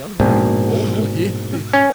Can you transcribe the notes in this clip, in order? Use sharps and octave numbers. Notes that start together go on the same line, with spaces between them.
A#1 G#2 B2
C#4